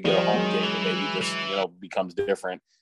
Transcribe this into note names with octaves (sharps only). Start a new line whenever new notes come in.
D#3 F3 G3
F#3 G#3
E3
E3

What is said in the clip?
get a home game, and maybe this you know becomes different.